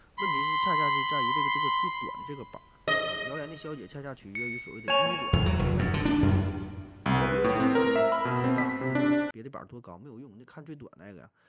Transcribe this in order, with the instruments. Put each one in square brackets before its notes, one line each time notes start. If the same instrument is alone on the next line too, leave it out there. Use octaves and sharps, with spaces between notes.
[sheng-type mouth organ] B5 C6
[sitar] D#5
[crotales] C#7
[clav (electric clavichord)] C#5 G#5 [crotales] C#6 F7
[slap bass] E2
F#3
F1
F#2
D3
D4
F#2
[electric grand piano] C2
B4
A2
C4
A#4
E5
B5
B2
C4
B6
C3
D4